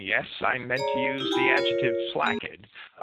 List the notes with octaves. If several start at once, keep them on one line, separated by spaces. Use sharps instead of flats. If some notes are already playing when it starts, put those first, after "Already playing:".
G#4 C#5 D5 A#5
D#4 E4 G4
F4 G4 G5 G#5 B5
F4 A#4 C#5
A#3 G#4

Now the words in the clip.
yes, I meant to use the adjective flaccid,